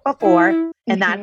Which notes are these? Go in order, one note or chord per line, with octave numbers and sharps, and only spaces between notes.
E4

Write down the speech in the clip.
before. And mm-hmm.